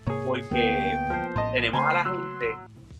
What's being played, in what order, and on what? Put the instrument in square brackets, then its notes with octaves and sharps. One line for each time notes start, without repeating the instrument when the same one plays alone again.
[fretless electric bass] G#2 C3 A#3 [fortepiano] G#4 C#5
[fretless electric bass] D2 [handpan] A#3 B3 [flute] G5
[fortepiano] F3 C5
[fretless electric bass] A1 A2 [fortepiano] D#5 A5 C6
[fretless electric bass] C#3 A3 [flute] C5 [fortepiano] G#5 A#5 B5
[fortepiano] F#3 E6 F#6 [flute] C6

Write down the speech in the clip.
porque tenemos a la gente